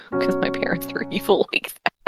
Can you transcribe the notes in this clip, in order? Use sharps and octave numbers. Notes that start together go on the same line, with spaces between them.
B2 F#3 C#4 F#4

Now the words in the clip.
because my parents are evil like that.